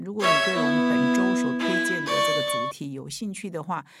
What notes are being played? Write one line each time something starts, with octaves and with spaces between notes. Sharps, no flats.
C#5 E5
B3 E4
E4
D5 C#6